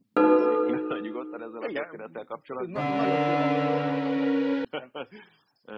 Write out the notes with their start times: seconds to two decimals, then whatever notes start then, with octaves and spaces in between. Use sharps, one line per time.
0.16 D#4 F#4 A4 B4
2.75 D3 C#4 A#4 B4